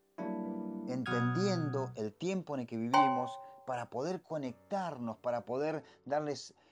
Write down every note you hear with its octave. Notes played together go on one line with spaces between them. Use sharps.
F#3 G3 A#3 D4 E4
B2 F#3 F#5 D#6 F6 G#6
C#5 G5 G#5 A#5 C6